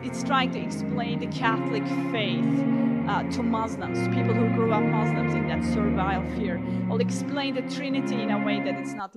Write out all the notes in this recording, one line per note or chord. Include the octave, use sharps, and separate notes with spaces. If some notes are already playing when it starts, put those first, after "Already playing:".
Already playing: F2 C3 F3 A#3
F#2 D#3 G#3
C#3 F3 C4 F4
C3 D#3 A#3 C#4
F2 C#3 F3
A#2 F#3 C4 F4
F2 D#3 A#3 F4
D#2 C#3 F3 A#3 D#4
A#2 F#3 C4
C#3 F3 C4
C#3 G#3 C4 F4